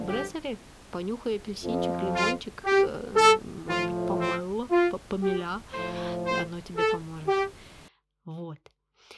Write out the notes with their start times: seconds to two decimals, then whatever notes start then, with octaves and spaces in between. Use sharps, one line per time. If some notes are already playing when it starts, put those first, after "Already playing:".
Already playing: G2 D3 F3
0.08 G4
1.62 F2 F3
2.14 F4
2.65 G4
3.15 A4
3.67 A2 F3 F4
4.19 C4
4.71 F4
5.21 G4
5.72 A2 F3 C5
6.25 C5
6.76 A4
7.27 G4